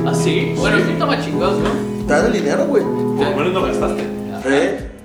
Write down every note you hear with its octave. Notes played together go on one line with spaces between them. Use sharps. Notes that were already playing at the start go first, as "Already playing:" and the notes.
Already playing: C3 E3 B3 E4 G#4
E3 B3 D4 A4 C5
B2 G#3 B3
F3 G#3 C4
B2 G#3 B3
G#3 C4 F4